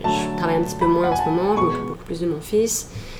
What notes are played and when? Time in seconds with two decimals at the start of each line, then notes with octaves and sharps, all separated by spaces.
0.04 D3 F#3 A3 A5
0.81 B5
1.04 F#5
1.12 G#5
1.19 A5
1.57 B2 G#3 C#6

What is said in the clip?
travaille un petit peu moins en ce moment, je m'occupe beaucoup plus de mon fils.